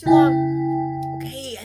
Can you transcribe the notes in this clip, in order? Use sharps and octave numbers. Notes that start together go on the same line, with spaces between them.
C#3 E4 G5 G#5